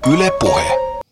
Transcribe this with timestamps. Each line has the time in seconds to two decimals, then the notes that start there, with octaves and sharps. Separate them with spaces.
0.02 D#5 C#6
0.25 C#5
0.46 C#5 A#5
0.68 C5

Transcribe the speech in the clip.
Yle Puhe.